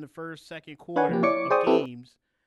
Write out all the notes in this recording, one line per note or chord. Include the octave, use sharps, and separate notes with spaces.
D4 B4 C#5 F#5 G#5
F3 A#3 G4
E4 C#5 D5 C#6 D6 C#7
G#4 C5 D5 G5 C#6 D#6
C4 E4 G4 A4 B4